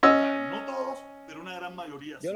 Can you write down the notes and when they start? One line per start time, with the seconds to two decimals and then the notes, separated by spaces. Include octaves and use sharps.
0.03 C#4 D#5 E6